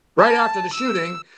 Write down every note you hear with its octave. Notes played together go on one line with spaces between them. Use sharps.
A5
E6